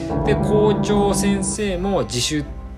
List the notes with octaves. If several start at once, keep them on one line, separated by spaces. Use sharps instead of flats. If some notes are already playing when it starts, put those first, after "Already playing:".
Already playing: C#3 E3
D2
D2
G3
E3
G3
G3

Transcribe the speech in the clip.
で校長先生も自主